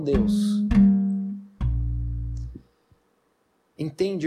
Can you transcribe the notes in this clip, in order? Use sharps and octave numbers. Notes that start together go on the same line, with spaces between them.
F#3 G#3
G3 A#3
A#1